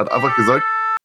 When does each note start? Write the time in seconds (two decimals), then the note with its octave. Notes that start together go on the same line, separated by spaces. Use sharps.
0.08 G4
0.28 A4
0.47 A4